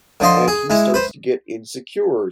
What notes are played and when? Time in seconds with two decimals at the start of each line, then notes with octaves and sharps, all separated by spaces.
0.20 D3 F3 D#5 C6
0.48 G#4
0.70 G#3 E4
0.94 B4 C5